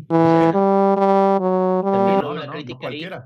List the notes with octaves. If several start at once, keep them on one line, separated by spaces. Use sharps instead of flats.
E3
G3
G3
F#3
G3